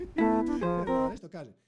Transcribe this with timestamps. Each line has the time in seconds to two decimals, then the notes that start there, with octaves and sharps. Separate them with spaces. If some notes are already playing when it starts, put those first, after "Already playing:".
0.18 A3 B3 E4
0.47 D4
0.61 F3 G#4 C5
0.87 C4 A#4